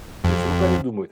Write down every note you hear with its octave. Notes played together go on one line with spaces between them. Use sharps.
F2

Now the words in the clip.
То есть рука не думает,